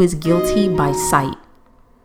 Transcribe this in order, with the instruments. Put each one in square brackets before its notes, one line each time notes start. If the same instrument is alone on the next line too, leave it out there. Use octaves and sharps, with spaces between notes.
[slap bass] A#1 G2 [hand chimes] D#4 F#4 [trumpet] D#5
[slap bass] D#1 E2 [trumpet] A#5